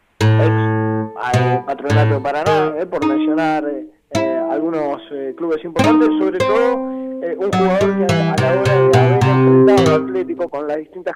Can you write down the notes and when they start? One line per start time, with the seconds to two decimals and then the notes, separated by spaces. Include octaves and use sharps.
0.21 A2
1.34 B2
1.90 A2
2.46 D#3
3.02 D#4
4.15 E4
5.79 C4
5.84 D#4
6.40 C4
7.53 F#3
7.81 G3
8.09 E3
8.38 C3
8.65 C3
8.93 B2
9.21 C3
9.78 E3
9.86 D#3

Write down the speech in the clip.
ex eh, Patronato de Paraná, eh, por mencionar eh, algunos eh, clubes importantes, sobre todo eh, un jugador que a la hora de haber enfrentado a Atlético con las distintas